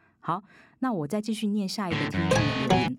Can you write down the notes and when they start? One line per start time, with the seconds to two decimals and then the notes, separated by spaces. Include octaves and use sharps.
1.92 A2 D3
2.14 F#2
2.31 A3 C5 D#5 G#5
2.71 E3 F#3 G#5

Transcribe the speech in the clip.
好，那我再继续念下一个听众的留言。